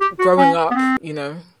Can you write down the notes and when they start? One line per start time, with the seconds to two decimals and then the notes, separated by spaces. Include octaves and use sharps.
0.01 G4
0.19 F#4
0.38 C#4
0.71 B3
0.75 C4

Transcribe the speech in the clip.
growing up, you know,